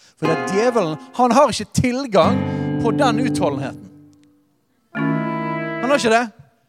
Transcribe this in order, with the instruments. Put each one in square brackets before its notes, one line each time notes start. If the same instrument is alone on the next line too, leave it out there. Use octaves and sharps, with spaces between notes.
[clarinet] B3 [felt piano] C4 F4 [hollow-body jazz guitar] G#4 [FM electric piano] C6
[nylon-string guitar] G2 B2 D3 C4
[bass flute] D#3 [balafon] A3 C#4 F4 [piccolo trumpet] E4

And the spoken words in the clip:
For det er djevelen han har ikke tilgang på den utholdenheten. Han har ikke det.